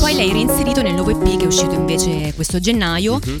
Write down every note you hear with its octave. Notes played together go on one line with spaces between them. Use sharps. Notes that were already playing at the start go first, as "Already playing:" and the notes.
Already playing: F2
F#3
D#3
C#4
C#4
C#4
D#3
F#3
F#3
C#4
F#3
F#3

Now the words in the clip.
poi l'hai reinserito nel nuovo EP che è uscito invece questo gennaio, Mhm.